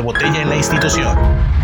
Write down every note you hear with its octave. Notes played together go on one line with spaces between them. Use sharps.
G#6
E2 G6
E1
G1 G6
G#6
G6
E3 D#6
G#5
C#2 A#5